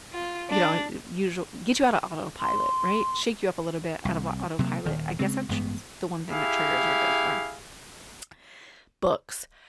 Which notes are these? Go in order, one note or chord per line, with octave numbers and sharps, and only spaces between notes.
F4
D4
C6
C2
C3 F#3 A3 A#3
D#1 D#3
C#3 G#3 C4
A1 G2 G#3 B3
E4 G4 G#4 F5